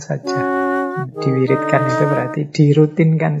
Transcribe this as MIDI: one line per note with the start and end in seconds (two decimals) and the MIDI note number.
0.25 0.90 61
0.25 1.02 66
1.15 1.35 51
1.15 1.45 68
1.47 2.30 50
1.47 2.33 63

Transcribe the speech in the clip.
saja. Nah, diwiridkan itu berarti dirutinkan